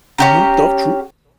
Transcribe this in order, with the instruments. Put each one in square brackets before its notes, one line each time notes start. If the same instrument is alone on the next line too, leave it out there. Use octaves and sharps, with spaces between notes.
[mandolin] C#4 G4 A#5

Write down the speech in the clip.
Mhm, doch, true.